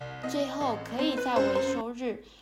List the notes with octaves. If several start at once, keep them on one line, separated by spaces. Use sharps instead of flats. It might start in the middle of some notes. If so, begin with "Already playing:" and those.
Already playing: C2
C4 D#5
A1
C4 C5
B4
F#2 C5
C5